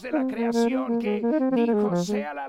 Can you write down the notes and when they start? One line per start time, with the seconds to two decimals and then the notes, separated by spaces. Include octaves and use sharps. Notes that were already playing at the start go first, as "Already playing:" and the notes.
0.13 D#4
0.18 C4
0.36 A#3
0.53 A#3
0.69 C4
0.87 A#3
1.04 G#3
1.22 A#3
1.31 D#4
1.39 C4
1.51 C4
1.56 A#3
1.67 A#3
1.73 G#3
1.89 F3
2.07 G#3